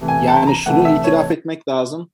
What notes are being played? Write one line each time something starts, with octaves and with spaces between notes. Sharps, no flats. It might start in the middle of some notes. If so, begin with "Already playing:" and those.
Already playing: C3 E3 A3
G#5
A5
A#5
C3 E3 A3 F#5
E5
C#5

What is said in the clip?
Yani şunu itiraf etmek lazım.